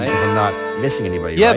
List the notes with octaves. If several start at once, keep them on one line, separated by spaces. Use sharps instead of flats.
G2 A3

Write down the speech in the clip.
I'm if I'm not missing anybody. Yeah, right?